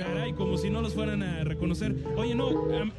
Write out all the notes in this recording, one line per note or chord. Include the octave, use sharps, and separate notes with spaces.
D3 B4
B4
D#2
A4
D3
A4
D#2
D3
D#2
C2
D#3
C3
C2 A4
A#4
C2
B4
D#3
G#4